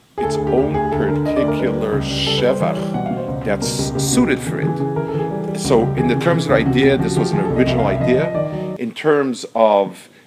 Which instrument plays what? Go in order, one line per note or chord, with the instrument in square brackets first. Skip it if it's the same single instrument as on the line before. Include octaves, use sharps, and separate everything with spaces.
[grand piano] G#4
D2 A4
G#4
D2
G4
D2 G4
D2 G#4
D2 A4
D3 A#4
D3 D#5
D5
D2
A#4
G3 B4
G3
C#2
G3
G3 A4
B4
G3 C5
E3 C#5
G3
B2 F#5
F5
B2
C5
C#2
G3
B2 A#4
C#2 G4
C#2 G4
F#4
B2
G4
C#3
E3
E3 G#4
C#3 G#4
E3 A#4
A4
E3 G#4
G3
G3
C#2 F#4
C#2 G4
E3 G#4
C3
E3
C#2
C3 F#4
C#2 G4
F3 F#4
F3 G4
F3 G#4
A4
C2
D#5
C2 E5
F5
C2 E5
E5
F3 D#5
D#5
F3
D#5
D#3 D5
F#3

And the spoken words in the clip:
its own particular shevach that's suited for it. So, in the terms of the idea, this was an original idea. In terms of